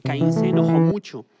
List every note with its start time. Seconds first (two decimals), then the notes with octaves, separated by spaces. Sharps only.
0.05 C3
0.21 E3
0.36 A3
0.53 E3
0.68 E3